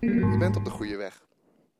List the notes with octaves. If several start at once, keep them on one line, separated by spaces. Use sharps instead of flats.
A#3
G3
A#3
F#3
G#2